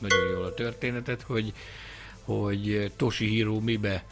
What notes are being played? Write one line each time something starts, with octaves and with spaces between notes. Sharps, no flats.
A#4 B4 C#6 F#6 B6 C7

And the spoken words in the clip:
nagyon jól a történetet, hogy, hogy Toshihiro Mibe